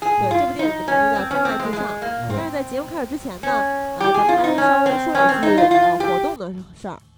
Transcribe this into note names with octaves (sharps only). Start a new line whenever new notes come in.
G#4
F4
D#4
C#4
C4
C#4
C4
G#3
G#3
A#3
C4
C#4
G4
G#4
F4
D#4
C#4
C4
C#4
C4
D#4
F4
F4
G4